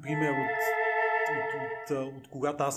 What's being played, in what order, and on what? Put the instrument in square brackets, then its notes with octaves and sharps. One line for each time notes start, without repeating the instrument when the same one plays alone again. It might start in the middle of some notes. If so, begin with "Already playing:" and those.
[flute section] A4 E5 F5 A#5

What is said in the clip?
пример от, от, от, от, от когато аз